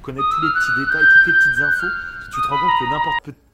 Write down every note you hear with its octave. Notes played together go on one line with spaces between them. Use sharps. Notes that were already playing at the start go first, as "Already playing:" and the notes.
D#6
E6
F6
F#6
G6
G6
F#6
F6
D#6
B5
A#5
A#5